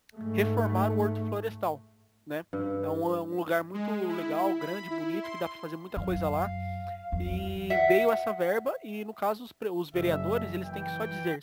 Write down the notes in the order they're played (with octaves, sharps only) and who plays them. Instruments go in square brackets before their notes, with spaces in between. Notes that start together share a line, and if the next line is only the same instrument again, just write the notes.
[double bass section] G#2 A3
[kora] G2
[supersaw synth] G#3
E4
B5
E4
C6
[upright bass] F#2 [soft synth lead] F5
[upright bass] F2
[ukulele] E5 F#5
[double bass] F#1 [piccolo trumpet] E5
[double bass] E3 [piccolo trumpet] G5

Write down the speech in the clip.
reformar o Horto Florestal, né? É um, é um, lugar muito legal, grande, bonito, que dá para fazer muita coisa lá. E veio essa verba e, no caso, os, os, vereadores, eles têm que só dizer